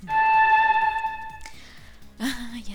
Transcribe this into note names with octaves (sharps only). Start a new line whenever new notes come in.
A5